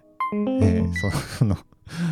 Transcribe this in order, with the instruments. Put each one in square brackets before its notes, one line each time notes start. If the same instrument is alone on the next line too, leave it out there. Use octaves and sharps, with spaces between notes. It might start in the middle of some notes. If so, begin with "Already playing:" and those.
[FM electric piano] C6
G#3
C4
A3
F2
B6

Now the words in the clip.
えー、その